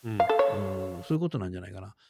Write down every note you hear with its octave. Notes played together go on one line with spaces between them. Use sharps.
F5
A4
C#5